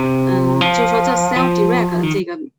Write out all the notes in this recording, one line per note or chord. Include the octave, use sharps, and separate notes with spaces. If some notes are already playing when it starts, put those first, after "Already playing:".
Already playing: C3
F3
F3
D#3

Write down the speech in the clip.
嗯，就说这 Sell Direct 这个。